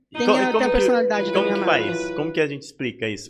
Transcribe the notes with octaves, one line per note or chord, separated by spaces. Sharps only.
D#4
B4
E3 F#3 F4 B4